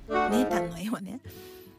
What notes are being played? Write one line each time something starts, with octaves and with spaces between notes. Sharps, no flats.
A3 D4 F#4
G#2
F3 A3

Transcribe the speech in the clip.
ネータンの絵はね